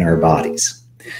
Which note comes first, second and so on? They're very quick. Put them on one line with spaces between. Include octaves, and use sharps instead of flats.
A#3 G#4 B4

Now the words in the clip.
our bodies.